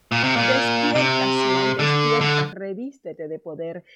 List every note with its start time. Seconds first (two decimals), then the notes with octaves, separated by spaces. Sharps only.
0.12 A#2
0.24 C3
0.36 A#2
0.95 C3
1.79 D3
2.21 D3